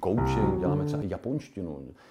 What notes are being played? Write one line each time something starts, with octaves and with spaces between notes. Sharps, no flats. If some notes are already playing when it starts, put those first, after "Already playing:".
C2
F#3
D3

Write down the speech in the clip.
coaching, děláme třeba i japonštinu.